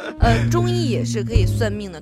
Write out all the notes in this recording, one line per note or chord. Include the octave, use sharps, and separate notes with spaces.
B2
A#2
G#2